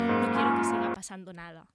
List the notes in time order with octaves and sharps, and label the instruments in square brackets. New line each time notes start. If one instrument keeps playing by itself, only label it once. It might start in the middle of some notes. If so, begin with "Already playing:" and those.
Already playing: [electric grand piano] F#2 A#3 [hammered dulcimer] B3
[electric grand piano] G#2
[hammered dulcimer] C#4 F4